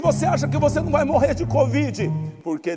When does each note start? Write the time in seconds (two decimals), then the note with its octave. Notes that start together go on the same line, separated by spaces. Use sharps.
0.04 G#1 C#3 G#3
0.57 D1 A2 G3 D4
1.13 F#1
1.43 A2
2.00 D#3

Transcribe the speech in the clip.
você acha que você não vai morrer de Covid? Porque